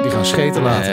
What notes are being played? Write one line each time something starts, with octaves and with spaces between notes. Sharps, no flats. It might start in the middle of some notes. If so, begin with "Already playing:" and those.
Already playing: C#4
F#3
F#3
B2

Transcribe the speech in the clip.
Die gaan scheten laten.